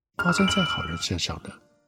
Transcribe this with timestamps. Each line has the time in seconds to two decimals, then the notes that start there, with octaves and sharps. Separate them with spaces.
0.19 F6
0.29 E6
0.38 D7
0.48 F#7